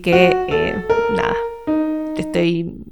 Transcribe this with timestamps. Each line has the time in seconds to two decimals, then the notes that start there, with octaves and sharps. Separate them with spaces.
0.13 F#4
0.51 A4
0.90 A#4
1.67 D#4